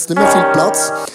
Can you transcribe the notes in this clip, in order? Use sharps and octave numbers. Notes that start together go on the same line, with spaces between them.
D#3 G3 C#4